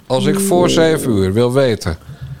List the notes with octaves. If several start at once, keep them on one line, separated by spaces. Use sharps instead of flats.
G3
C2
F#1